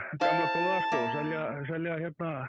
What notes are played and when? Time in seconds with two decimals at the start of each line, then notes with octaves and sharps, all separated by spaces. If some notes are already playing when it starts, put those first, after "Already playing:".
0.21 E4 C5 F5 A5
0.92 A#3 E5